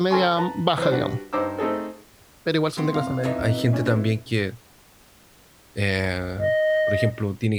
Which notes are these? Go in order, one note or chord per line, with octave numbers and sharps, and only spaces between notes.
A4 A#4 G5 G#5 C6 C#6
B4 A5 A#5
E3 C5
G3 D4 F#4 B4
G2 D#4 C5 D6 E6
A3 C4 D#4 G#4 A4
E3 B3 C4
F5 A#5
F2 E3 D#4 B4 E5
A#2 C#4 D4
E3 B4
D#5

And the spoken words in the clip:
media baja, digamos. Pero igual son de clase media. hay gente también que, eh, por ejemplo, tiene